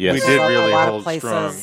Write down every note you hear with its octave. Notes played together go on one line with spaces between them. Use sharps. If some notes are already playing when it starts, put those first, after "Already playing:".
C5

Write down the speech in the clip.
Yes. We did a, really a lot hold of places, strong.